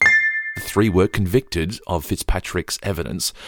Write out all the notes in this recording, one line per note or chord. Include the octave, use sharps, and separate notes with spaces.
A6 C7